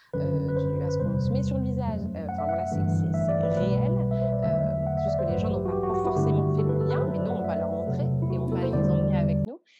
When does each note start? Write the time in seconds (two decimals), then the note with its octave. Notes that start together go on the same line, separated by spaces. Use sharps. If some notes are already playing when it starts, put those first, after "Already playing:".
0.14 G1 F#2 D3 B4
0.49 B4
0.57 C5
0.89 B4
0.99 E2 C3 G3 C5
1.85 F#2 F#3 A3
2.29 F#5
2.38 E5
2.49 F#5
2.72 G1 G2 E3 A3
3.14 E5
3.29 D5
3.43 B4
3.57 B1 B2 G3 B4
4.11 E5
4.22 C5
4.32 D5
4.43 E2 D3 F#3 A3 E5
4.87 F#5
4.97 E5
5.08 D5
5.19 C5
5.30 A1 G2 F#3 B4
5.51 G4
5.65 F#4
5.72 G4
5.83 F#4
5.94 F#4
6.05 E4
6.15 G2 D3 A3 G4
6.59 A4
6.69 B4
6.81 A4
6.91 B4
7.01 F#2 F#3 A3 C5
7.16 D5
7.30 F#5
7.44 E5
7.59 B4
7.73 B4
7.87 E2 C3 F#3 A3 A4
8.22 E4
8.30 F#4
8.52 A4
8.63 C5
8.73 E2 D3 G3 D5